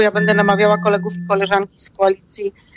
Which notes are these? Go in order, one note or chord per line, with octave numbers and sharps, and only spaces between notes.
F3 A6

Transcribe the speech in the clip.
Ja będę namawiała kolegów i koleżanki z koalicji